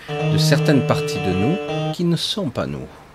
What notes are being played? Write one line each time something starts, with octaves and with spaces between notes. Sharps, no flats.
D3
D#3
D3
D3
D3
D3
D#3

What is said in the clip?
de certaines parties de nous qui ne sont pas nous,